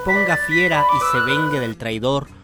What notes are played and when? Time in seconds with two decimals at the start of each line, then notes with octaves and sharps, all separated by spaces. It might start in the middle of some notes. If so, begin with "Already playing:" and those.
Already playing: B4
0.09 B6
0.15 D5
0.30 A6
0.51 B6
0.72 D5 B5
0.89 D6
1.01 B4 E6
1.15 F#6
1.30 B4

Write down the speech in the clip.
ponga fiera y se vengue del traidor,